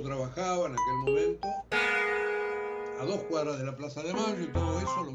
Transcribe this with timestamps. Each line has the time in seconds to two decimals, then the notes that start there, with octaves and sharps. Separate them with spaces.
0.78 B5
1.07 G#4
1.43 G5
1.72 G#3 A#3 B3
4.14 G#3 B3
4.55 F2 C3
4.87 C6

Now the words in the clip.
trabajaba en aquel momento a dos cuadras de la Plaza de Mayo y todo eso lo